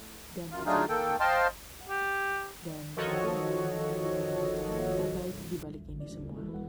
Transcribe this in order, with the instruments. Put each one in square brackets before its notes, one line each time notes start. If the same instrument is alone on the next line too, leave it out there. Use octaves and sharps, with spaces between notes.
[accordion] F#2 F4
F#3 A3 D4 D#4 F4 G#4
D#3 A#3 A4 G5
C5 D#5 F5 G5 A5 C6
[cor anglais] G4
[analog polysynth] D#3 F3 F#4 A4 C#5 D#5